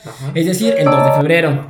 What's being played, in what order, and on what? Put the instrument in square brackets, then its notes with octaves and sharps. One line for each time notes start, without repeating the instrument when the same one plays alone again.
[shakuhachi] C#5
[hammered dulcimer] D#3 [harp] D5 A5 E6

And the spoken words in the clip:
Ajá. Es decir, el 2 de febrero.